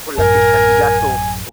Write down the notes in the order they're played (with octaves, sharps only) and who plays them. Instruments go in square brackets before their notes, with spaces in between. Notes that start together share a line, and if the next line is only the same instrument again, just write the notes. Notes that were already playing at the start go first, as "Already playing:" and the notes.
[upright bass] A1 F#2 [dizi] A#4 [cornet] G#5